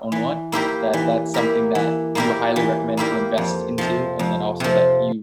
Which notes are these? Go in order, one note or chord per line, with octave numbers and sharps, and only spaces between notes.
E3
A#3 E4 G4 A#4
E3
A#3 E4 G4 A#4
E3
A#3 E4 G4 A#4
E3
A#3 E4 G4 A#4
F2
C3 F3
F2
C3 F3